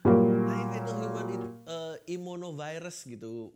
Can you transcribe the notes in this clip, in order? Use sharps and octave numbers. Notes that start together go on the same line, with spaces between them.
A#2 F#3 G3 A#3 A#4